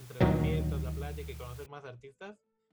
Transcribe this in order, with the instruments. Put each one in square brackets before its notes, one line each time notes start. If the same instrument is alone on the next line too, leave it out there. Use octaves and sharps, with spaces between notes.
[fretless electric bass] D2 A#2 D#3 F#3